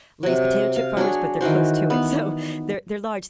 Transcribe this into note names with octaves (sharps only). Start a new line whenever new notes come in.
C3 F#3
F5
F#3 D4 G#4 C#5
D#3 E3 F#4 C5
B3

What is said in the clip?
Lay's potato chip farmers, but they're close to it. So they're they're large.